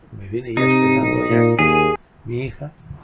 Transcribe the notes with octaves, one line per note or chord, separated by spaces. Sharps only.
C3 D#4
B1
A#2
D#2 G#4